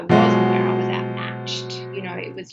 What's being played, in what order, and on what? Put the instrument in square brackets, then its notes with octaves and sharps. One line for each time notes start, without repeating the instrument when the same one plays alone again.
[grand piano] B2 F3 F#3 G#3